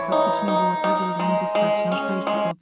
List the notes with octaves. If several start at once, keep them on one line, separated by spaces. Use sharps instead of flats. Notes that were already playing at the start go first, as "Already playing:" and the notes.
Already playing: E3 C#5
D#4
D#4
D#4
G#3
G#3
C#4
G#3